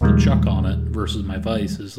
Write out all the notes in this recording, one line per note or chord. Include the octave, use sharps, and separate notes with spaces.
D#2 A#2 D#3 F3 G3 G#3